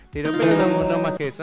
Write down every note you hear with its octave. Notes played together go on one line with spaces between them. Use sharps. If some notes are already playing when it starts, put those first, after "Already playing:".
D#4
F4
E3
D#4
F#3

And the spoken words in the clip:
Pero, pero no, no más que eso.